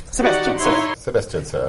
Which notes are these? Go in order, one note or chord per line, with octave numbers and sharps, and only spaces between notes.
D#4 F#4 G4 D5 F#5
D#4 E4 C#5 C6